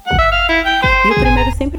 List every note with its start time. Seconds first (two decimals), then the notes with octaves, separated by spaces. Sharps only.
0.07 F#5
0.18 E5
0.32 F5
0.49 E4
0.66 G5
0.82 C5
1.11 G#4
1.25 G#5
1.37 A#5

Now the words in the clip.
E o primeiro sempre